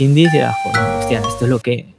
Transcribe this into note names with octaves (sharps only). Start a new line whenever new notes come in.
G5 A6
G1 A#3 C#5 E6 F#6 B6
C#6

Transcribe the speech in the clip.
indies y era, joder, hostia, esto es lo que,